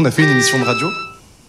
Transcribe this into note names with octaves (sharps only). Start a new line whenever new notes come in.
G4 A#6
E6